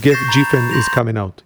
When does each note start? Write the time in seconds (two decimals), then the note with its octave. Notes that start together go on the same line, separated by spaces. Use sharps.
0.11 C#6 G6 A6 A#6 C7 E7
0.28 A#5 B5 A6 F7
0.71 C6 G6 A#6 F7